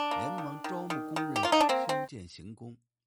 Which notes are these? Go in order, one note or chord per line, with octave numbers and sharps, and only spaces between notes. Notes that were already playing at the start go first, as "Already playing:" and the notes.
Already playing: D4
A#3
D#3
D#3
D#3
D#3
G4
A#3 F4
D#4
D4
A#3 C4
C4